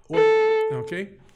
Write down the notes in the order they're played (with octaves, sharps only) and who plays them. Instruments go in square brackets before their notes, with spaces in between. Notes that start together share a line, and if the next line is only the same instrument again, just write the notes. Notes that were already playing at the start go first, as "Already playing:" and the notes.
[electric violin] A4